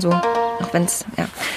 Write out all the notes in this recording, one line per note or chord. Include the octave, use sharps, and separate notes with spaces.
F4
A#3
A#3